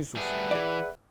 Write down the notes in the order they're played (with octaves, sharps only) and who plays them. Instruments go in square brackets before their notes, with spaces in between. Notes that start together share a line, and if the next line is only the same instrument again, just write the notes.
[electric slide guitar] G3 A3 G#4 [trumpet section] B4 E5 F#5
[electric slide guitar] E3 [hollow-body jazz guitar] G#4 D5